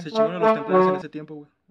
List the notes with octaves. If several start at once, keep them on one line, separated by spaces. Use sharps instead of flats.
A3
A3
F#3